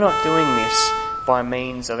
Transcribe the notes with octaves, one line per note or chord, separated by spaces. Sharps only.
A4 E6